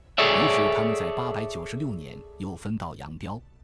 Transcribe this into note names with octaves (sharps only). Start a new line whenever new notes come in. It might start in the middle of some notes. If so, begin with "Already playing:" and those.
G#4 A4 C#5 D5 E5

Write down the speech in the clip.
于是，他们在896年又分道扬镳，